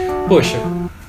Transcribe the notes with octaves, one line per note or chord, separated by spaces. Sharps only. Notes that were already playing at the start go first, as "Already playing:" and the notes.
Already playing: F#4
D4
F3
A3
F3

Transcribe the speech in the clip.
poxa,